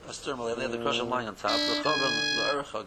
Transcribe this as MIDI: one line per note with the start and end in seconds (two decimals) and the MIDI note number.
0.53 1.23 46
1.47 1.79 62
1.47 1.79 64
1.85 2.51 50
1.85 2.52 80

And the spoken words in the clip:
and they had the crushim lying on top. Rechavan la'ercha